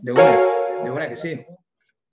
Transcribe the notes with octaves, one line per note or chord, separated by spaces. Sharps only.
F#4 A4 A#4 C#5 F5 G#5